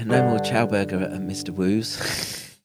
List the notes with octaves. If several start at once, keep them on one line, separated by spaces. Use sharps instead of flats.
G2 D3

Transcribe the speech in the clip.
No more Chowburger at Mr. Woo's.